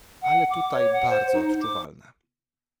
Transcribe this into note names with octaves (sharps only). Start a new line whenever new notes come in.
F#5
D6
C#5
F#5
C5
D#4
D6